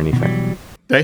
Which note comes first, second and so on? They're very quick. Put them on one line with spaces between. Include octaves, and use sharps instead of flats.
B2 D#3 E3 G3 F#3